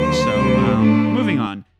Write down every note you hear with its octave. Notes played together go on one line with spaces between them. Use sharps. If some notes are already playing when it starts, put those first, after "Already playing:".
Already playing: D#2 D3 F#3 C5
D2 C3 G3
A2 A3 D4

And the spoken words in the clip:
So, um, moving on.